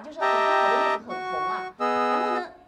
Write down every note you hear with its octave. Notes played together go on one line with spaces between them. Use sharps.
G4 D#5 E5 G5 A5 A#5
F#4 C#6
B3 G#4 D#5 E6